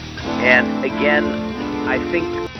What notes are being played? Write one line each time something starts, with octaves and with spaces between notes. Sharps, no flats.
E3 A3 C4 D4
F3 A3 D4 E4
D4 F4
G#3 B3 D4 F4 A4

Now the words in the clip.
and again, I think